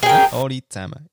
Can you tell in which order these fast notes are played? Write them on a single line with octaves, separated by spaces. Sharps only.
G#4 G5 A#4